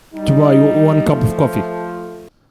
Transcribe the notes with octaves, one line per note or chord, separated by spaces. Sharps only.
G3 D#4
F3 A3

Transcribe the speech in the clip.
to buy one cup of coffee